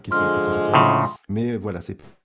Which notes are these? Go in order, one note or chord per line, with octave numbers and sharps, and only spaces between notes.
D3 F3 G#3 C6 F6
A2 C#3 C6